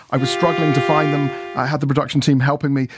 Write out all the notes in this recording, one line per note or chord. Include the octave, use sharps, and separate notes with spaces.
F4 G4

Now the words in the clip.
I was struggling to find them. I had the production team helping me.